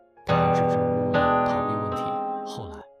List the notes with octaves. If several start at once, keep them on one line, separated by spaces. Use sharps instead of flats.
E2 B2 G3
G#3 D4 G4
D#4
C4